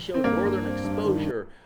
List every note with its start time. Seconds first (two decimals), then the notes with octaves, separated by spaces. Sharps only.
0.14 C4
0.24 G2 A#3
0.44 G2
0.64 C4
0.85 G2
1.05 D#3